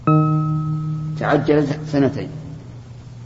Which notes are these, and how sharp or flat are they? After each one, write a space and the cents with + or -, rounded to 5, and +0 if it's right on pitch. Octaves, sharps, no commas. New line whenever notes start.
D#3 -15 E6 -45